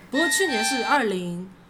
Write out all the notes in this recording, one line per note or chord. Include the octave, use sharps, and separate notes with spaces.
A5 A#6
G5 A5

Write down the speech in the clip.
不过去年是二零